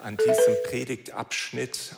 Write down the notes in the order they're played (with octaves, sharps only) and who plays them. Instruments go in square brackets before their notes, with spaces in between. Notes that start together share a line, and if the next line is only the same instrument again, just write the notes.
[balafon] A4
E5
B4